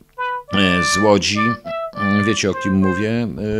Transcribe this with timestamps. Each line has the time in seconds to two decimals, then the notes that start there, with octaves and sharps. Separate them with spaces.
0.18 B4
0.49 D5
1.36 D5
1.65 E5
1.94 D5
2.53 C5
2.82 C5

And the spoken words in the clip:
z Łodzi, mm, wiecie o kim mówię, e,